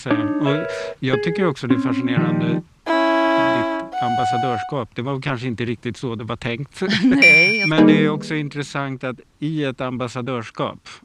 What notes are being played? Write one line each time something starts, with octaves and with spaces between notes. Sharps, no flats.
D4 D#4 C#5
A#4 B4 C#5 E5
G#4
C4 C#4
D#3 F3 G3 A#3 D#4
C#4 E4
F#5
D7
D#3 G3 A#3 D#4 G#4 B4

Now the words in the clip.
säga. Och jag tycker också det är fascinerande ditt ambassadörskap. Det var kanske inte riktigt så det var tänkt. Nej, Men det är också intressant att i ett ambassadörskap